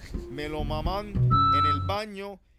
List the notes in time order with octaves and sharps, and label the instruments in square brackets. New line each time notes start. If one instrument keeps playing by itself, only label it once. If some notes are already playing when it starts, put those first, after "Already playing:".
[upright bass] F4
F1
E4
B2 E3
[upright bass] F#2 F3 [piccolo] E6